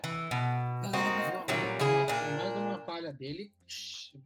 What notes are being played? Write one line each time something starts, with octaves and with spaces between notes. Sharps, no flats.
E3
B2
A#3 C4 D#4 F#4
A#2 F#3 G3
C#3 E4 G#4
A#2 D4